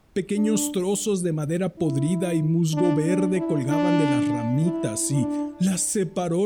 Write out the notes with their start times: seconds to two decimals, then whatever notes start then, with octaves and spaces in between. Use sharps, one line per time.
0.35 D4
1.78 E4
2.73 D4
3.04 D4
3.36 E4
3.68 D4
4.63 E4
5.11 D4